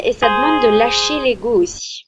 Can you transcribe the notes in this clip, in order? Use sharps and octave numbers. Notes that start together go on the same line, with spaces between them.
G#4 C5